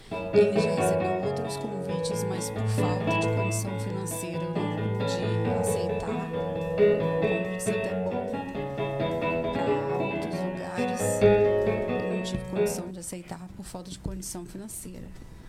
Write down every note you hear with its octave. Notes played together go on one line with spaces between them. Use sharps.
F#2 E4
F#2 G#3
E3 A3
F#2 F#4
F#2 F#4
C#3
C#3 E4
F#2
E3
A2
A2 C#4
A2
E3 D4
A2
E4
A2
E4
A2
A2 C#4
E3
E3 E4
E3
A2 D4
A2
E3 C#4
A2
F#2 B3
E3 A3
E3 A3
A3
E3 B3
F#2 B3
E3
F#2 G#3
E3
F#3 A3
F#3
F#3 A3
F#2
F#2 B3
F#3 C#4
C#3 D4
C#3 E4
E2 E4
E2 E4
E2 E4
C#4
C#3 D4
E2 F#4
E4
E2 D4
E4
F#3 C#4
F#3
F#3 B3
G#2
G#2 G#3
F#3
G#2 A3
F#3 B3
F#3 A3
F#3
E2 G#3